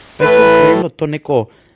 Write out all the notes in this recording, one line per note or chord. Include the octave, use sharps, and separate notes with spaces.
A2 E3 A3 B4